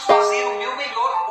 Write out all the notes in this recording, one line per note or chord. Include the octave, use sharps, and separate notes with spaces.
G#4 D#5 F5 G5